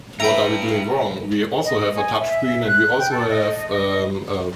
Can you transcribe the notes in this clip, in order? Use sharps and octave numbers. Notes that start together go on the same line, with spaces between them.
G2 B4 E5 G5 A#5
D#5
G#5
E5
F#6
G5
A4
D#5
D#5
D#5